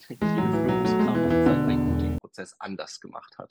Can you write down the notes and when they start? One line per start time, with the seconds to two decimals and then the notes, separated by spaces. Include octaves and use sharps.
0.22 E3 G#3
0.38 A2 F#3
0.53 E3
0.64 B1 F#3
0.84 F#3 A3
0.99 G#3
1.05 B2
1.15 E3
1.25 E2
1.30 E3
1.46 B2 D3
1.67 E2
1.87 E1